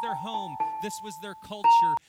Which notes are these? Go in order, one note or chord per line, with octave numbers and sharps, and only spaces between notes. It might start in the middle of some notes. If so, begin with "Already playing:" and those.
Already playing: A5 A#5
G5
A5
A5
A#5